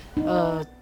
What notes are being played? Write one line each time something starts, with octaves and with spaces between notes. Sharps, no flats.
D#4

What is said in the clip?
呃。